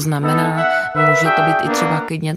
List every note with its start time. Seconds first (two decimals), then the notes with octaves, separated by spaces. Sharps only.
0.22 B3 D#4 A4
0.56 E5 F#5
0.95 A#4 B4 E5
1.24 D4 F#4 G#4 E5 G5
1.67 A#3 B3 D4